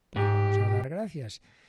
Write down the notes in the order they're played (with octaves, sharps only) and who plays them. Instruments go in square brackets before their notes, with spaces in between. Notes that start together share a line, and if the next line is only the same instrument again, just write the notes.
[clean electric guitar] G#2 [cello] G4